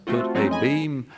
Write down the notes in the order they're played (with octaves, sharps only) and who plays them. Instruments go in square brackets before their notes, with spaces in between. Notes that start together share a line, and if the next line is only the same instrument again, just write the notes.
[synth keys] A3 C4 F4 F#4
F#3 G#3 A3 C4 C#4 D#4
D#5 G#5 B5